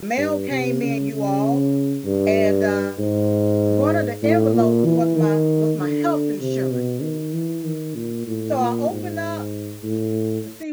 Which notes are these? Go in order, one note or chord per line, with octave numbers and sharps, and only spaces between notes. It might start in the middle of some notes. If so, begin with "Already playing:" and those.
G2
C3
C#3
C#3
G2
G#2
A2
A#2
E3
D#3
D3
C3
B2
D#3
E3
D#3
A#2
A2
A#2
G#2
A2